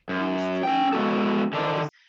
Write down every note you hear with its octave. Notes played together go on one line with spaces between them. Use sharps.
F#2
C#4 G5
G#3 B3 F#4 A4
D3 D#3 D4